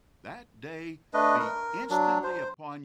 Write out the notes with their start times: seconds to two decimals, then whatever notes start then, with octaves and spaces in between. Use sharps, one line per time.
1.14 A3 D4 B4 D#5
1.39 A#4
1.90 F#3 D4
2.24 C5